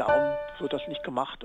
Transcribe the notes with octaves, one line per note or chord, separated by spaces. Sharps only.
D5 A5 F#6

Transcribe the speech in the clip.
darum wird das nicht gemacht